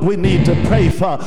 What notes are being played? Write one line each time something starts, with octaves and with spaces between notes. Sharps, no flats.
C#2 A#2 C#3
G1 D3 A3 A#3
F2
D#2 C3 F3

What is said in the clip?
we need to pray for.